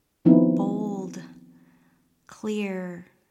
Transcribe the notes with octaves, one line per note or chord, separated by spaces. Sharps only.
D#3 F3 B3 C4 D#4 E4